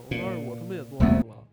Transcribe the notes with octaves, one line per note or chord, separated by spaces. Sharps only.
A#2
D#1 C2 F2 A3 B3